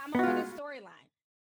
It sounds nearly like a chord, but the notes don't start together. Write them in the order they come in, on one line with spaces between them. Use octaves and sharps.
B3 F#4 F4 G#3